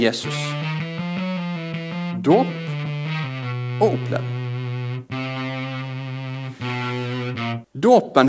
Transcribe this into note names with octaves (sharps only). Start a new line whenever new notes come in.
D3
D#3
E3
F3
F#3
F3
E3
E3
F3
F3
E3
D3
D3
D#3
C3
B2
C3
B2
A#2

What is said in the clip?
Jesus. Dåp og opplæring. Dåpen